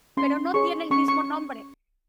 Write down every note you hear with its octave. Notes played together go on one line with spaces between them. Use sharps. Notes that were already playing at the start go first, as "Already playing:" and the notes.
C#4 C6
G#4 C#5 C#6
C#4 C#6
C#6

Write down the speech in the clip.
pero no tiene el mismo nombre